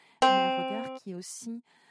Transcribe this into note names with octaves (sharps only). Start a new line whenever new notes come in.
C4